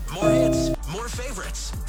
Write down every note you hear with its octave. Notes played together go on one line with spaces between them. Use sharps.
C3 E3 D#5